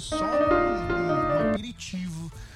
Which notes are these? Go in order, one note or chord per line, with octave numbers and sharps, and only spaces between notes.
D#4
D4
D#4
F4
F4
D#4
D4
A3